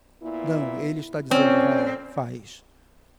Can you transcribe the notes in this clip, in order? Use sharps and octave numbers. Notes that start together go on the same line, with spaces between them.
A#2 B3 E4
F2 A#2 C4 C#4 D5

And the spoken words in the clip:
Não, Ele está dizendo, vai, faz.